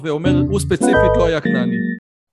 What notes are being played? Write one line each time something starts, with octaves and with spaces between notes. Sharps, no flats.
E2 C3 D4
E2 C#3
G#3 B3 C#4 F4 B4 F#5
G#1 A4 B4 D#5 B5 G6
F#3 G#3 A#3 A6 A#6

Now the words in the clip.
ואומר, הוא ספציפית לא היה כנעני.